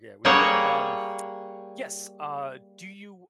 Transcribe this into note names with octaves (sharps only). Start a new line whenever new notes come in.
G3 A#3 G#4 C#5 F#5